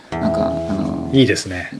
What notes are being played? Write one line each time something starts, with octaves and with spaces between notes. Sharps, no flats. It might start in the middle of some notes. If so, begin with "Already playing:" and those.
E2